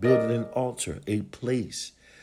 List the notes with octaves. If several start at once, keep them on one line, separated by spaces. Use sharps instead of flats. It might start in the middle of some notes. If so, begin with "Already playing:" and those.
G#4 A#4 D5 D#5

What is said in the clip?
Building an altar, a place,